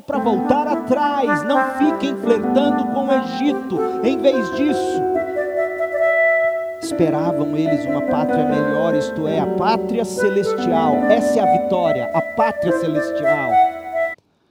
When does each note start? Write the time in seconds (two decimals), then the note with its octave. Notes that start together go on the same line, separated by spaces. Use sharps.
0.13 A3 C4
0.24 B3
0.33 A3
0.42 D4
0.69 E4
0.97 D4
1.25 D4
1.53 C4
1.81 G3 E4
2.01 G3
2.22 A3 D4
2.35 A3
2.43 B3
2.65 B3 D4
3.06 C4
3.48 C4 G4
3.76 F#4 A4
4.04 E4
4.31 E4 C5
4.52 E4
4.68 F#4
4.74 E4
4.94 F#4
5.15 F#4 E5
5.36 D5
5.57 E5
5.78 E5
5.93 D5
5.99 E5
6.83 E4
6.91 D4
7.01 E4
7.25 D4
7.66 D4 E5
7.87 C4 E5
8.07 B3 C5
8.29 B3 B4
8.49 A3 C5
8.92 A3
9.26 G3
9.33 F#3
10.16 G3 B4
10.44 A4
10.58 B3
10.71 A3 E5
10.84 B3
10.93 D4
11.00 C4 D5
11.42 F#5
11.84 E5
12.12 E5
12.39 D5
12.67 E4 C5
12.95 D5
13.24 E5
13.50 F#5
13.93 E5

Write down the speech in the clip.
para voltar atrás, não fiquem flertando com o Egito. Em vez disso, esperavam eles uma pátria melhor, isto é, a pátria celestial. Essa é a vitória, a pátria celestial.